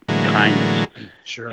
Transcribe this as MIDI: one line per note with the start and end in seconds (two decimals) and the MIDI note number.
0.09 0.85 45
0.09 0.85 50
0.09 0.85 52
0.09 0.85 54
0.09 0.85 56
0.09 0.85 58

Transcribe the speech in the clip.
kindness. Sure.